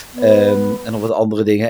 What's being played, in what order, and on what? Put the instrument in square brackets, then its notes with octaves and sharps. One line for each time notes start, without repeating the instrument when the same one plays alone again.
[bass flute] B3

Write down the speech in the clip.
Ehm, en nog wat andere dingen.